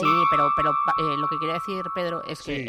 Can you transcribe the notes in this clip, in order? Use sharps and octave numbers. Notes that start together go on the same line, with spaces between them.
C#6 D6 E6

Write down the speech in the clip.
Sí, pero, pero eh, lo que quiere decir Pedro es que Sí.